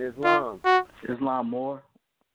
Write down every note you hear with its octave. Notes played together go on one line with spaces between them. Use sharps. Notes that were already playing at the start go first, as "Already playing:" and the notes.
F4
F#4